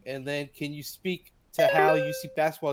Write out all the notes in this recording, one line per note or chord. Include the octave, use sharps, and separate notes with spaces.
E5
C#5
G4
C5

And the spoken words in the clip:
And then, can you speak to how UC basketball